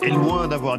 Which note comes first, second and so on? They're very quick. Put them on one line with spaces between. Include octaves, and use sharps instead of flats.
F#4 E3 B3 F4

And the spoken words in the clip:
est loin d'avoir